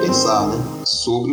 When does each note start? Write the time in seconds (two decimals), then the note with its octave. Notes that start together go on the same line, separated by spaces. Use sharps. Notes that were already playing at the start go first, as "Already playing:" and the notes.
Already playing: D#3 G#3 C5
0.08 C4
0.40 D#3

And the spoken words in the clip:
pensar, né? sobre